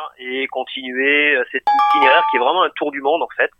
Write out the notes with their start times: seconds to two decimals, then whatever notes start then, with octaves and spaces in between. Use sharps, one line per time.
1.67 G#5
1.79 D6
1.91 D6
2.02 A5